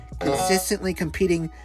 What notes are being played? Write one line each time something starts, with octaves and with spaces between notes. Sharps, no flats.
F2
C#3
A#2
F#3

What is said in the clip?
consistently competing